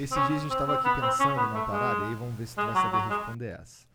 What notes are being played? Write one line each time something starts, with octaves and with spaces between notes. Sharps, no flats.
C4
C#4
C4
C4
B3
C4
C#4
B3
A3
G#3
G#3
F#3
F#3
G#3